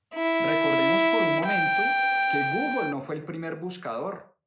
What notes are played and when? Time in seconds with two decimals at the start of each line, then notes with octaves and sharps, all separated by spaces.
0.15 E4
1.45 G5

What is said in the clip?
Recordemos por un momento que Google no fue el primer buscador.